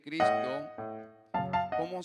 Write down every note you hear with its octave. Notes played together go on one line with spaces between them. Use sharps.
A2 D#5 F#5
A2
F#2 C#3 F5 A5
F5 A5
D#5 F#5